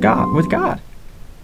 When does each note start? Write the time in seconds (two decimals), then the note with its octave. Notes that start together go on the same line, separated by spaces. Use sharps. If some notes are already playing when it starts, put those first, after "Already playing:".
Already playing: G2 F#3 B3
0.18 C6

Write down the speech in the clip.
God. With God,